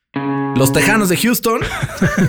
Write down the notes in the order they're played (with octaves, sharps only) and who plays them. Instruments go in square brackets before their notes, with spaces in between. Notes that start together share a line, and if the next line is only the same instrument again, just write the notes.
[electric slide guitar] C#3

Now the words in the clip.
Los Tejanos de Houston,